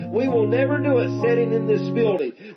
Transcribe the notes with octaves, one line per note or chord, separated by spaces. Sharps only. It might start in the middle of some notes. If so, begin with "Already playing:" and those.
Already playing: G#2 F3 A#3
A#2 G#3 C#4 F4
C#3 F#3 C#4 F#4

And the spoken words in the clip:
We will never do it sitting in this building.